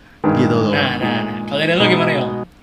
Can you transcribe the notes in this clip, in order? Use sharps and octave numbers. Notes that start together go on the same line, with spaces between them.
G2 D#3 G#3
A#2 G#3 D#4
B2 G#3 D#4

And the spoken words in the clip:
gitu loh. Nah, nah, nah. Kalau dari lu gimana, Yong?